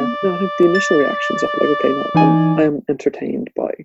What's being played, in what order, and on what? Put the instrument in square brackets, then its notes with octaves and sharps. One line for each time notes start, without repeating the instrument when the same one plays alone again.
[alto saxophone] D5
[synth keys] A6
E3 D#4 G#5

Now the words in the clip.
Mm. no i think the initial reactions are like okay no i'm i am entertained by